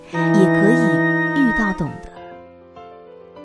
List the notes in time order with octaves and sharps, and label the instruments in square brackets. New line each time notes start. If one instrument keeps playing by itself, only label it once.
[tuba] E3 [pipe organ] D#4 A#6